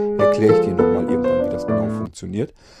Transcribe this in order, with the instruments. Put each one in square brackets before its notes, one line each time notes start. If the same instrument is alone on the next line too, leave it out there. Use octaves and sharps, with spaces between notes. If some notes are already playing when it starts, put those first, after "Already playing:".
Already playing: [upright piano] G#3
[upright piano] G#3 [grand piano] D5
[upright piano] F3 [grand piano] A4
[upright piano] B3 [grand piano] A4
[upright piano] B3
[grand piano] C5
[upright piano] D4
[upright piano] A2 [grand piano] D5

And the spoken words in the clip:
Erkläre ich dir nochmal irgendwann, wie das genau funktioniert.